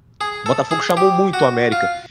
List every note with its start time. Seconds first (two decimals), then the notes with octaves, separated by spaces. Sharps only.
0.21 G#4
0.46 A4
0.71 G#4
0.97 G4
1.33 F#4
1.72 F4